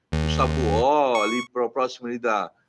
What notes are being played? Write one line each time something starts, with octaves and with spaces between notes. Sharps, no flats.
D#2
C#6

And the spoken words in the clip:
do Sabuó, ali próximo ali da